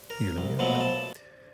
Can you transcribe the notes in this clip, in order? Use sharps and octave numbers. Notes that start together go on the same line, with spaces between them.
A#4
C2
A#1 B2 F3 F#3 A3
A5